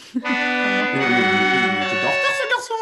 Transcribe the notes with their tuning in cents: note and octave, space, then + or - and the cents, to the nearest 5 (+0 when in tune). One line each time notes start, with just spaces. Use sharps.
B3 +10 D4 +0
G3 -40 F#4 +20 F#5 +0
C#5 +0 A5 +0